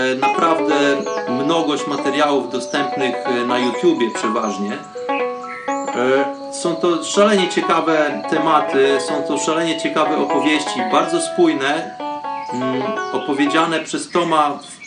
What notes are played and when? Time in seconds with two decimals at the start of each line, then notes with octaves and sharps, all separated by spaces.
0.23 G#4
0.33 F#4 G#4
0.46 E4
0.57 D4 G#4
0.71 C#4
0.82 A3 B4
1.06 A3 B4
1.17 G#3
1.27 A3 F#5
1.55 F#5
1.79 B3 C#6
1.98 D4
2.03 C#4 D5
2.28 A5
2.52 D5
2.77 F#4 F#5
2.92 B3
3.00 C#4 D5
3.13 B3
3.25 C#4 F#6
3.38 F#4
3.49 D4 B5
3.62 C#4
3.74 B3 B5
3.98 B5
4.15 F#3
4.23 G#3 C#6
4.46 F#5
4.71 E6
4.95 B4
5.09 C#4
5.19 B3 C#6
5.43 E6
5.68 C#4 E6
5.87 C#4
5.92 D4 G#5
6.16 C#4 G#5
6.40 C#5
6.65 E5
6.90 C#6
7.14 D4 B5
7.38 G#4 F#6
7.58 G#4
7.62 F#4 B5
7.87 E4 F#5
8.11 D4 E5
8.24 C#4
8.36 C#4 E5
8.48 A3
8.60 G#3 E5
8.68 E3
8.72 F#3
8.84 F#3 B4
8.90 A3
8.96 G#3
9.08 E3 E5
9.32 A5
9.56 E5
9.82 E5
10.05 F#3 F#5
10.30 E3 B5
10.53 F#3 F#5
10.67 G#3
10.79 F#3 F#5
10.90 F#3
11.03 E4 F#5
11.26 E6
11.51 B5
11.75 F#5
12.00 D4 A5
12.24 C#4 A5
12.49 B3 A5
12.61 A3
12.73 B3 G#4
12.81 G#3
12.85 A3
12.96 F#4 F#6
13.21 F#6
13.38 G#4
13.45 F#4 E5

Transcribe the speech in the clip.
naprawdę mnogość materiałów dostępnych na YouTubie przeważnie są to szalenie ciekawe tematy, są to szalenie ciekawe opowieści, bardzo spójne, mm, opowiedziane przez Toma